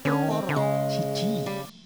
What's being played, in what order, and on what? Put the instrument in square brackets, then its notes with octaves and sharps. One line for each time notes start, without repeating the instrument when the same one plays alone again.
[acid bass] D3 [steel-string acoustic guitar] C#4
[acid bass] D#3
[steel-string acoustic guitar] C4
[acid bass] D3
[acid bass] C#3 [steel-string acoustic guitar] G#3
[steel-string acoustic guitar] G3